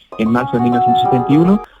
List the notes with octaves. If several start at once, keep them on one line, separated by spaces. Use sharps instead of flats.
D#6
C#6
C#4
F#4
E6
A5
G3
G#4
A#3
D6